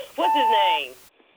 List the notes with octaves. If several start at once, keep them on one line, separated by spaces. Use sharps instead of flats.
A5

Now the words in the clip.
What's his name?